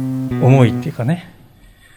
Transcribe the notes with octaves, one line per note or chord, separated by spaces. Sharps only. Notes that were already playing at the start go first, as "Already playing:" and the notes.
Already playing: C3
B2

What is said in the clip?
思いっていうかね。